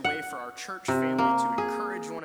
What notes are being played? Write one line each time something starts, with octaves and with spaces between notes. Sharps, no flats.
F#5
C3
A#3
G#4